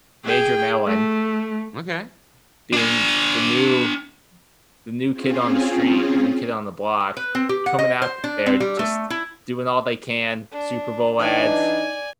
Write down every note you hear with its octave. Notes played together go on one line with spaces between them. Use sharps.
G#4 G5
A3
D4 G#5
C4 C#4 F4 G#4
B4
C4
G4
F#5
D#5
C5
D4
C4
G3
A3
E4
D4
E3 D4 D#4 D5 G#5